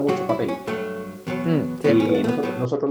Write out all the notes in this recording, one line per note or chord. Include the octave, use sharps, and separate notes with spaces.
G2 F#3 F#4
E4
C#4
G2 F#3 A3
E2 B2 F#3
E2 B2 F#3 B3
C#4
D4
A3
B3
A2 F#3 B3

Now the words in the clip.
mucho papel. Mm, y nosotros, nosotros